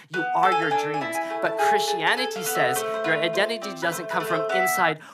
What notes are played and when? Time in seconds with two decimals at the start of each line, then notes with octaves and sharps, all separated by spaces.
0.14 B3
0.43 A4 A5
0.52 G#5
0.62 F5
0.71 D4 G#5
0.94 G#5
1.01 E4 A5
1.15 G#5
1.30 A3 G#5
1.45 A5
1.59 G#4 G#5
1.87 G#4 A5
2.07 A5
2.17 A4 G#5
2.36 F5
2.46 B3
2.55 E5
2.76 A3 C5
2.94 C5
3.04 F4 B4
3.33 F4 C5
3.62 C4 D5
3.82 B4
3.91 A3 C5
4.10 B4
4.20 A3
4.30 C5
4.49 B3 E5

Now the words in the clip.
You are your dreams. But Christianity says your identity doesn't come from inside